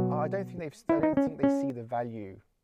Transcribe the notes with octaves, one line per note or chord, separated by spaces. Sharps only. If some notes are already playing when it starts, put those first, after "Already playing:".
Already playing: B2 F#3 F#4
E4
D#4
C#4
C#4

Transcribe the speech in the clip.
I don't think they've I don't think they see the value